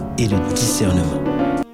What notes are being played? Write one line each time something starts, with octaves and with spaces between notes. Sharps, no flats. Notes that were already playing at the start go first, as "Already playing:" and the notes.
Already playing: D2 C#3 F#3 C#4
B3 D4
B3 D4
B3 D4
D2 D3 F#3 C#4
B3
C#4
B3 D4
C#4 F4